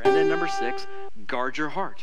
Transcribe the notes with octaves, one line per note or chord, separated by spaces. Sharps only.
G4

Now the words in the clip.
And then number six, guard your heart.